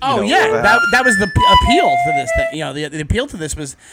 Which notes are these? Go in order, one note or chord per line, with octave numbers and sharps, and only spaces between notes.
A4
F6
A6
B5
F5
E5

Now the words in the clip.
you Oh know, yeah, that that was the p- appeal to this thing. You know, the, the appeal to this was